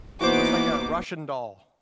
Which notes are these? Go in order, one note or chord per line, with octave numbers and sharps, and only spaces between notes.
E3 A#3 B3 D#4 F#4 C5 D6